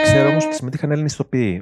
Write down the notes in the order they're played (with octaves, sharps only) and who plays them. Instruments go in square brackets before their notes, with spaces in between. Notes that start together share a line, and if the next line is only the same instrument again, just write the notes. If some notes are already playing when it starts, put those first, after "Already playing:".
Already playing: [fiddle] D#4